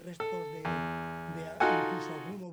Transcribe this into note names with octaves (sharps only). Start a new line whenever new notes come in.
A4
E2
D#4 F4 F#4 A4 F#5 G#5